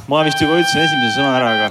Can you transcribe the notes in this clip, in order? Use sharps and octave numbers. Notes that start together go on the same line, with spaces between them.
G5
G5